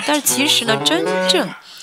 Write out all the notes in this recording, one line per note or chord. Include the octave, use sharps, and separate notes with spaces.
B2
C#3
D3
E3
F#3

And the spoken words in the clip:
但是其实呢，真正